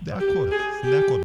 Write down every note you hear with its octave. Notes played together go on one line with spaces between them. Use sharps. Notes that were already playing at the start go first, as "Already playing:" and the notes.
G4
G#4
G4